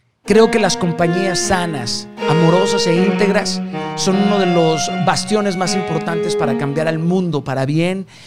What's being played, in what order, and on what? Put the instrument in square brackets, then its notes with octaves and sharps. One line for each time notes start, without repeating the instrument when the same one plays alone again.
[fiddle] A#3 [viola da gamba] B3
[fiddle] F4
[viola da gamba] G#3
[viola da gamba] G#3 [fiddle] A#4
[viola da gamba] F#3
D#3
[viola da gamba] F#3 [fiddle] F5
[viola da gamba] F#3
[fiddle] F#5
[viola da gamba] G#3
[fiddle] G#4
[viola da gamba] A#3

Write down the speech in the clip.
creo que las compañías sanas, amorosas e íntegras son uno de los bastiones más importantes para cambiar al mundo para bien